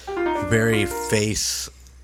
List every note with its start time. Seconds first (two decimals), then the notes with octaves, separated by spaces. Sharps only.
0.07 G4
0.17 F4
0.26 D#4
0.35 D4
0.72 F4
0.91 A#4